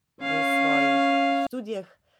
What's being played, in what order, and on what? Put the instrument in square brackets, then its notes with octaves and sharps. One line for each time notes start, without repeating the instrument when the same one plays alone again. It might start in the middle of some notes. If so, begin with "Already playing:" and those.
[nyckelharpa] C#4 F5